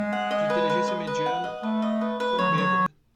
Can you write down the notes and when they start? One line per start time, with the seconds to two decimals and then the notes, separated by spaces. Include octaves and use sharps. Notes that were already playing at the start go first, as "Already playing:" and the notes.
Already playing: G#3
0.13 F#5
0.31 D#5
0.50 B4
0.70 B4
0.88 D#5
1.07 B4
1.26 F#5
1.44 D#5
1.63 A3 B4
1.82 D#5
2.01 B4
2.20 B4
2.39 F#3 C#5
2.49 E3
2.58 F#3 C#5